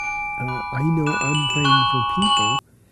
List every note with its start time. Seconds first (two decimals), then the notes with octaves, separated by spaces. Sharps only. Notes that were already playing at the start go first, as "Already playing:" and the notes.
Already playing: G#5 D6 F#6 D7
0.48 B5 D6 F#6
1.06 B5 D6 F#6 E7
1.21 E7
1.35 F#7
1.50 E7
1.64 G#5 C#6 F#6
2.22 G#5 C#6 F#6 F#7
2.37 E7